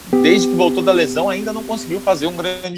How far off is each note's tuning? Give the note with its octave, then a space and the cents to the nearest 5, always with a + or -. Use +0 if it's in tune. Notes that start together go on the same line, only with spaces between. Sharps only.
B3 +40 G4 +10